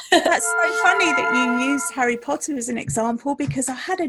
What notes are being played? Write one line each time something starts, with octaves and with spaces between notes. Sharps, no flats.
A4 F5 B5 F6